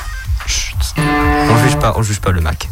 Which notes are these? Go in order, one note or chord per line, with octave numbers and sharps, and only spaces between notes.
D3